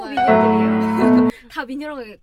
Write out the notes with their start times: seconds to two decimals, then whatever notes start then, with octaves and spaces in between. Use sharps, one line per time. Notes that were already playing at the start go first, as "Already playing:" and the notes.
0.17 F#5
0.28 A2 F#3 A3 E5
1.00 B2 A3